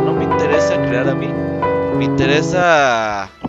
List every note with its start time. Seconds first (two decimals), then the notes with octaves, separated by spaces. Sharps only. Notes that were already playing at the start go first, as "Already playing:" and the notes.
Already playing: F#2 C#3 E3 G4
0.17 F#2
0.31 B4
0.46 F#2
0.53 D5
0.75 C#3
1.05 E3
1.34 F#2
1.62 F#2 B4
1.92 C#3
2.22 E3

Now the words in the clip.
No me interesa crear a mí, me interesa